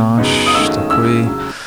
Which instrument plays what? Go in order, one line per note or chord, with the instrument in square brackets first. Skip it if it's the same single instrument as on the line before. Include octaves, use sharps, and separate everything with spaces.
[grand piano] F#2 C#3 F#3 B3 D#4
[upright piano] D#6
[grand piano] D#3 A3 C#4 G#4 D#5 [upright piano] E6
[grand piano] G#3 C#4 E4 [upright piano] E6
[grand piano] C#3 F#3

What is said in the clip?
náš takový...